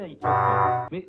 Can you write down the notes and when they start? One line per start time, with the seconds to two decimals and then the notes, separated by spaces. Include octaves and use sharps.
0.23 G2 B2 F#5